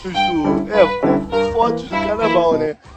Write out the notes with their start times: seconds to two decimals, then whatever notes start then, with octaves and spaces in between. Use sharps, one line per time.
0.14 G2 G5
0.44 D3 G3 C#4 E4
0.73 G2 B4
1.03 D3 G3 C#4 E4
1.32 G2 A#4
1.62 E3 A#3
1.92 G2 E4
2.21 E3 A#3 E4
2.51 B2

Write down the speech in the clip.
fotos do. É, com, com fotos do carnaval, né?